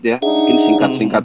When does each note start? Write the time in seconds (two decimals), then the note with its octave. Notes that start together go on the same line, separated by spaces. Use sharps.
0.22 D4 D#4 G#4 E5 F#5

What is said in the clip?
ya, mungkin singkat-singkat